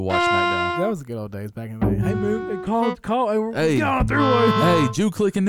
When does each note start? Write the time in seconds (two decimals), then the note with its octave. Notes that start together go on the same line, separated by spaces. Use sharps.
0.10 F4
1.82 A#1 G#2 G3
2.02 F#4
2.81 B3
4.00 A2
4.15 A3 C6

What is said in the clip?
watch SmackDown. That was the good old days back in the day. Hey, Moon, call, call. Hey, hey. on three way. hey, Jew clicking